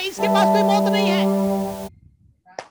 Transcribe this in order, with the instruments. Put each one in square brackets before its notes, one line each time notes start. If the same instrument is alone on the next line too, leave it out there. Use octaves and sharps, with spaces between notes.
[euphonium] G3 [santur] B4 E5 A5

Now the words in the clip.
इसके पास कोई मौत नहीं है।